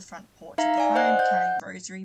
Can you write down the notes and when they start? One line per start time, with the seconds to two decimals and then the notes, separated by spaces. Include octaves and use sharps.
0.58 D#4 E5 F5 A#5
0.78 D5 G#5
0.95 C5 D#5 F#5 F#6
1.19 F#5 G6